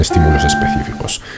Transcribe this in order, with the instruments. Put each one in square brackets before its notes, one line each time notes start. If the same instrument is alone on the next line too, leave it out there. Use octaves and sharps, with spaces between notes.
[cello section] D2 [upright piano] F4 F#4 [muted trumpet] G5